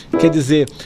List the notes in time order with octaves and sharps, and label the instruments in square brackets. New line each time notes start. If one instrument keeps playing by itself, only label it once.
[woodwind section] E2 E3 [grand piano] E4